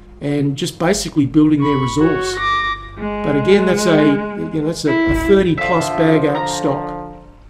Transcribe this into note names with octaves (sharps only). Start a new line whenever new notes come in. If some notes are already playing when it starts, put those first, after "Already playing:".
B5 C#6
F#4 C#5
D6 A#6
G#3
E4
D3 F3 F4 E5
A#5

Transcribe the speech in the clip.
and just basically building their resource. But again, that's a you know that's a, a 30 plus bagger stock.